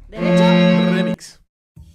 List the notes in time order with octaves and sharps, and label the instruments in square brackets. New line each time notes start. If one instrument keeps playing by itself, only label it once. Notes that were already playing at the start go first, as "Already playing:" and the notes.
[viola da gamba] F3 A3 C#5